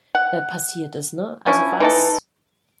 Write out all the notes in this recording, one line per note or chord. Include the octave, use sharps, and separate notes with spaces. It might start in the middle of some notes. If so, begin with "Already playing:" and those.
F#5
F3 C#4 D4 E4
E3 D#4 A4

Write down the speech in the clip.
äh, passiert ist. Ne? Also was,